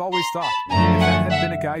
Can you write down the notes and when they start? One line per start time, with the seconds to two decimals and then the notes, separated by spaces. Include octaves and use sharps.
0.13 A#5 C6
0.42 A5 B5
0.71 F#2 D3 F3 A3 G#5 A#5
1.01 F#5 G#5
1.31 E5 F#5